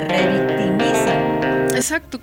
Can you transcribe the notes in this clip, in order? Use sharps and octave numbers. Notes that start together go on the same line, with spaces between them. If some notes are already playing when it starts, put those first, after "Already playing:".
Already playing: D#3
F3
C3 F#3
D#3
C3 A#3
A3
D#3 A#3
C3